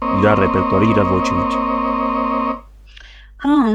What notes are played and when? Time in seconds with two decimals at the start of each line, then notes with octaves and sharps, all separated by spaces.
0.02 A#3 C4 C#5 D#5